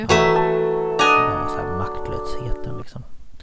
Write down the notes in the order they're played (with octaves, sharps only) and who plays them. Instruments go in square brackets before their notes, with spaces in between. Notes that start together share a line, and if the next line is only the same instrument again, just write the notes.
[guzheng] E3 A3 E5 [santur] F#3
[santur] A4
[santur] D4 F#5 [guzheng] D#5 G#5 A#5